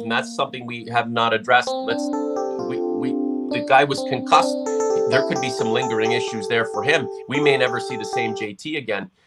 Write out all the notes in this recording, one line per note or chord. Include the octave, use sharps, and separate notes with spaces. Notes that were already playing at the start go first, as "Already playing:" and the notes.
Already playing: A#3
C4
D4
A4
G4
F4
D4
C4
C4
D4
A4
A4
G4
E4
G4
A4
A4
G4
G4
G4
A4
G4
G4
A4
G4